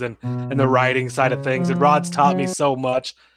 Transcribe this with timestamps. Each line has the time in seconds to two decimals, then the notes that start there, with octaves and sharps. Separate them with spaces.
0.23 B2
0.55 B2
1.22 C#3
1.56 F3
2.22 F#3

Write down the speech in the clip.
and and the writing side of things. And Rod's taught me so much.